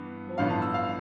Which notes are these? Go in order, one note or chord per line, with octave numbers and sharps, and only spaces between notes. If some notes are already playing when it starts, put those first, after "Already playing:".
Already playing: G2 E3 B3
A1 G2 D3 F3 B3 F5
A5
E6
F5